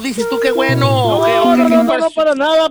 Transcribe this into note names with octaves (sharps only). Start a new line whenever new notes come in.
A#4
E4
B2
A2
F4
G4
B3
A#3